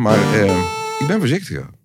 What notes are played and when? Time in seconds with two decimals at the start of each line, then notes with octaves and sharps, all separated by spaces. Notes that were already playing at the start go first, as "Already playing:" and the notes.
0.09 D3 G3 A#3
0.49 A4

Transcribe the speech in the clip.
Maar eh, ik ben voorzichtiger.